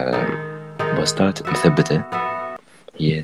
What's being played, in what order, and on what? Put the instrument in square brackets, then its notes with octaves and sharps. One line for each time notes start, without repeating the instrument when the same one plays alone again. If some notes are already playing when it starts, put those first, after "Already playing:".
[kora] D#3 G#3 D#4 A4
D#3 G#3 D#4 A4
B3 F#4 A4 E5
B3 F#4 A4 E5